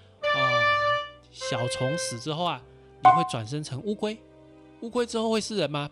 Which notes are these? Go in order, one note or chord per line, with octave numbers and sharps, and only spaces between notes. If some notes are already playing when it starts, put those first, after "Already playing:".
D5
C5
F#5 C6